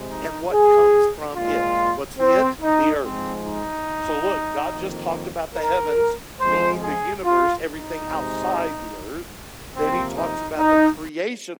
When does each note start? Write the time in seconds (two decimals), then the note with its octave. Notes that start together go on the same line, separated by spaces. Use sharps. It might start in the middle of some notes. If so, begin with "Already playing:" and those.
Already playing: C3 G#3
0.10 D#4
0.52 G#4
1.36 A#2 G#3 F4
2.19 C4
2.62 D#4
3.03 G#2 F3 G#3 C4
3.45 D#4
4.71 F2 D#3 A#3
5.55 A#4
6.39 F2 F3 G#3 C5
6.82 G#4
7.24 F4
7.66 D#4
8.07 C3 G#3
9.75 C3 F3 A#3 C4
10.17 D#4
10.59 D#4